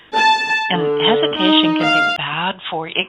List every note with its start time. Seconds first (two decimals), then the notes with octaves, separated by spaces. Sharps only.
0.17 A5
0.72 D3
1.36 D#4
1.83 F5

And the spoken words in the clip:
and hesitation can be bad for you.